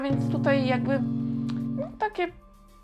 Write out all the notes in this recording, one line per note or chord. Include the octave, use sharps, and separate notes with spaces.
A#2 C#3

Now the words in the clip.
Więc tutaj jakby no, takie